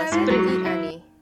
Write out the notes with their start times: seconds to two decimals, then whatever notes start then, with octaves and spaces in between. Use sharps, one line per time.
0.12 G#2 E4
0.30 F#3
0.39 F#4
0.48 F#3
0.66 E4